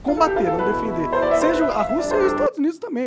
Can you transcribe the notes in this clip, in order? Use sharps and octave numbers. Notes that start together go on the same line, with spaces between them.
F4
A4
G4
F4
E2 B2 B3 E4 A4
B4
C5
D5
E5
C5
B4
E5
F5
E5
E5
F2 C3 G3 D4 D5
C5
A4